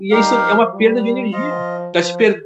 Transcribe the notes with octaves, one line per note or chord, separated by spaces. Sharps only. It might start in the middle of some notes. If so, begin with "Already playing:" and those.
G3 D#4 G4 A#4 F5
F3
G3
F3 F4 D#5
F3